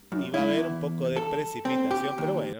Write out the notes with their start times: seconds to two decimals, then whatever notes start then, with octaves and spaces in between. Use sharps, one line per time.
0.12 F#2
0.34 E4
0.57 E2
1.16 A4
1.65 C4
1.91 G4
2.18 D#2